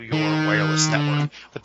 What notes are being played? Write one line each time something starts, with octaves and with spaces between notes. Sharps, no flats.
D#3
D3